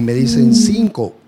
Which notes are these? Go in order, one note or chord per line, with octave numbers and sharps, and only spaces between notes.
A#3
G#3